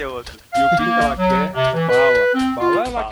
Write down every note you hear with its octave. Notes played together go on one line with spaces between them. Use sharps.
F5
A#3
F#3
C3
E3
B4
C4
F4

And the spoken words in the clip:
É outro. E o que, que ela quer? É bala. Bala ela Bala.